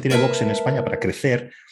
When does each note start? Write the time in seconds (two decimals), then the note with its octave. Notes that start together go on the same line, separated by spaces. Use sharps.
0.10 A#3 A#4 B4 E5 A5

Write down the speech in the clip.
tiene Vox en España para crecer